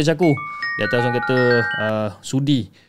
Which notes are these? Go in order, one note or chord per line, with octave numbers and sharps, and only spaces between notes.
C#7
D6
A#6
F#6
G#5
F6
A#6
G6
F#7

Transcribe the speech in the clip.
Caku Di atas orang kata uh, Sudi